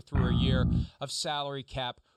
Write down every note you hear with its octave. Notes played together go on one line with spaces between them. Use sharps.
E1 A#1